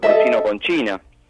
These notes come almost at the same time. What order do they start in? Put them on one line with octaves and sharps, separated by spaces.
E5 D#5 A4